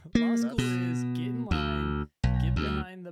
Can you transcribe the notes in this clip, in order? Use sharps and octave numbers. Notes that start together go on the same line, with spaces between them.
A#3
B2
D2
B1
D2